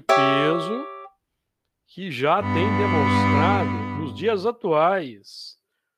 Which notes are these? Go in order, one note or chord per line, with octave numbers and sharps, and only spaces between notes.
G4 C#5 E5
G2 B3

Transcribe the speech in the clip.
peso que já tem demonstrado, nos dias atuais,